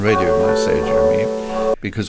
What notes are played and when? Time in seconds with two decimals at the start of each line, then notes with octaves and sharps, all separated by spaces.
0.07 F#4
0.13 A2 F#3 G4
0.43 A4 B4
0.81 A2 F#3
1.49 A2 F#3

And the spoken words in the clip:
radio, might I say, Jeremy, because